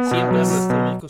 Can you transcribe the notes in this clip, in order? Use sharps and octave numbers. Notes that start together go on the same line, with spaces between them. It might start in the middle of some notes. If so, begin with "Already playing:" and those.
Already playing: B3
B2
F#3
F#3
B2